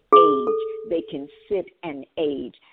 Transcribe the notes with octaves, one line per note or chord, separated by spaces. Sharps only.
G#4
A4